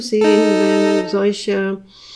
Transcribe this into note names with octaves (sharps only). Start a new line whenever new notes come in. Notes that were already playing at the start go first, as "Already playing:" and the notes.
D#4 A4